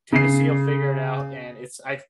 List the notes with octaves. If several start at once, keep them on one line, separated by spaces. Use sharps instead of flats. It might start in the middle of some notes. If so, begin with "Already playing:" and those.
C#3 C7